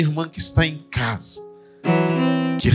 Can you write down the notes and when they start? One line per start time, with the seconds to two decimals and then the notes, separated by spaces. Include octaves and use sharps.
1.84 E3 F#3
2.17 C4